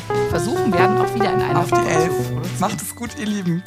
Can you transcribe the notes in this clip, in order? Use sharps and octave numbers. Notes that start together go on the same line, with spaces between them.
B2 G#4
F4
F#4
F4
B2 F#4
G4
G4
F#4
B2 F4
F4
F#4
B2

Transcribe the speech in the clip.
versuchen werden, auch wieder in einer auf Woche die Elf. zu produzieren. Macht es gut, ihr Lieben.